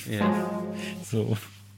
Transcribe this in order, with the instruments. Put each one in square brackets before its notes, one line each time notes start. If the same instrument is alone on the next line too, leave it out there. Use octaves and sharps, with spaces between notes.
[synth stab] F3 F#3 G#3